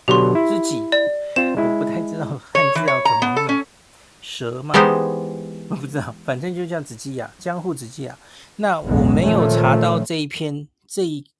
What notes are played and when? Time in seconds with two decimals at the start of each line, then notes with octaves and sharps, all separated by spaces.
0.08 B2 D3 F#3 G4 C6
0.35 E4
0.92 D5
1.36 C4 F4 E7
1.57 G#3 E4
2.55 C#5
2.75 E3
2.88 C#5
3.05 A#5
3.22 B3
3.36 A4
3.49 C#4
4.74 E3 G#3 B3 D#4 G4 C5
8.85 F#1 B1 E2 A2 G#3 B3
9.22 A#2 D#3 F3 A3 C#4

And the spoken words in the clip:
知己，我不太知道 汉字要怎么念，蛇吗？我不知道，反正就叫子基亚，江户子基亚。那我没有查到这一篇这一